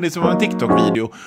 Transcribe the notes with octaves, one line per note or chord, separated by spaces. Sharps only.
F#3 A#3 D#4
F3 G#3 C#4 F#4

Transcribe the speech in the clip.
det som en TikTok-video.